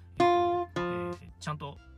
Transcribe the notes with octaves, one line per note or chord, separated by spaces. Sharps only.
F4
F3